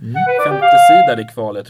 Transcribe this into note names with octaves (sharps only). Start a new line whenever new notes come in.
F#5
B4
D5
G4
F5